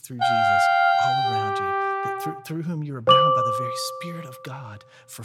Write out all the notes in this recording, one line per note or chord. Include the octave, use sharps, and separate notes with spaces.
F5 G5
G4
C5 D6 F#7